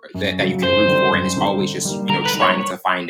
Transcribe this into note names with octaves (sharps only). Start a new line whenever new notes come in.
F#2
C#3 F#3
F#2 C5
D3 G3 C4 D#4
F#2
D3 G3 C4 D#4
D3
G3 A#3 D#4
D3 A#4
B4
G3 A#3 D#4
C#5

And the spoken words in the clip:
that, that you can root for, and is always just you know trying to find